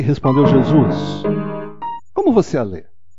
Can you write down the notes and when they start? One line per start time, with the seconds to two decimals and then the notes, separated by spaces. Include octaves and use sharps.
0.24 B5 C6 D6
0.42 F1 B1 E2 A3 A#3 D#4
0.89 G1 D#4
1.24 D#3 G3 G#3
1.82 A#5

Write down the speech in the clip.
respondeu Jesus. Como você a lê?